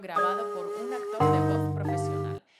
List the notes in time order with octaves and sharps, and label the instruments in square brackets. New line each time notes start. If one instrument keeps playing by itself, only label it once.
[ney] G#4 [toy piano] D5 D#6
[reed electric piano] G2 D3 [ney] D#4 [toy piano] A#4 F#5 C6
[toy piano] D#4 F5 [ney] G4